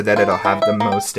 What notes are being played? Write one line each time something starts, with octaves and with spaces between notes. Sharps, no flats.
F4
A4
E3
E5
A#3
G5